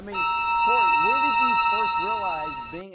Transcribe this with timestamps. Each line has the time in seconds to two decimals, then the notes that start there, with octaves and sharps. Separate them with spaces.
0.12 A#5 E6